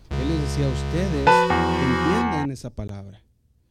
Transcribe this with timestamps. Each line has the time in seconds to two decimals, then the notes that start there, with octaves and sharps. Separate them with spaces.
0.11 C#2 C#3
1.27 F3 F#4 B4 A5 B5
1.50 E2